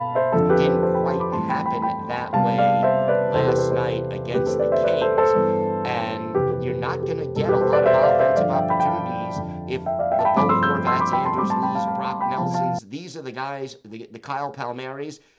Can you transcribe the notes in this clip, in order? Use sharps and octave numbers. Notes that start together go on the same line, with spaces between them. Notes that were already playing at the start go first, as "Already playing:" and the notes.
Already playing: B2 B3 F5 A5 B5
C5 E5
F2 D3 F3 C4 A4
G4 B4
A4 C5
B4
A4 C5
G5 B5
A5 C6
B5 D6
A2 E3 G3 C4 A5 C6
G5 B5
G5 B5
G5 B5
C3 G3 B3 F5 A5
D5 F5
C5 E5
B4 D5
E2 C3 E3 A4 C5
G4 B4
A4 C5
A4 C5
E2 D3 A3 C4 G4 B4
A4 C5
B4 D5
C5 E5
B4 D5
A4 C5
A4 C5
G2 E3 B3
F2 C3 E3 G4 B4
G4 B4
G4 B4
A4
G4
E2 B2 G3 B3 A4
G4 B4
A4 C5
B4 D5
C5 E5
D5 F5
C5 E5
G2 D3 F3 D5 F5
E5 G5
G5 B5
G5
F5 A5
F2 D3 F3
E5 G5
D5 F5
E5 G5
A5
G5 B5
G2 D3 F3 A3 C4 B5 D6
C6 E6
E6 G6
C6 E6
B5 D6
G5 B5
A5 C6
A2 G3 C4 B5 D6
A5 C6
G5 B5
F5 A5
F5 A5
A5 C6
G5 B5
C3 F3 B3 F5 A5
F5 A5